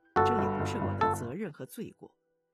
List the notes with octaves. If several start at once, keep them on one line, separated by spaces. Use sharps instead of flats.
G1 F#4 A4
G2
G1
G1
G1 A4